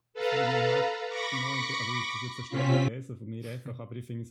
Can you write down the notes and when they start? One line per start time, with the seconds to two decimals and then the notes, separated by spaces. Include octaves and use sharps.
0.14 A4 B4 F5 A5 A#5
1.09 B5 C#6 D6 A#6 C#7
2.49 C3 C4 C#4 F4 B6